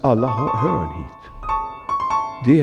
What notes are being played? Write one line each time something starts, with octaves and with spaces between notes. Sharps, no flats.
D#6
A5 C#6
C6 D#6
A5 C#6
C6 D#6
A5 C#6
D#6
A5 C#6
C#6
C6
A5 C#6